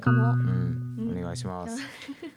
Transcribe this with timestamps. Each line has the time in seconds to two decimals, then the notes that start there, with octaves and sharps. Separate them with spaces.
0.07 B2